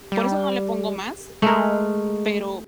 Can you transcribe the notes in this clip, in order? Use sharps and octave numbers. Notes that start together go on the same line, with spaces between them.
G3
G#3 A3 A#4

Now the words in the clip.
por eso no le pongo más, pero